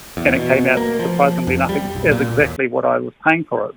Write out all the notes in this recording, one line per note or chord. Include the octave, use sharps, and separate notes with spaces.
E2
B2
A#3
F3
F2
G3
B1
A#2
D#2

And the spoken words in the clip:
and it came out surprisingly enough as exactly what I was paying for it.